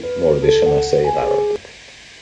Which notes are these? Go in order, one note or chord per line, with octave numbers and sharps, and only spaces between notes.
B4
A4
F#5
G#5
G#4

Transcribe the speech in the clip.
مورد شناسایی قرار داده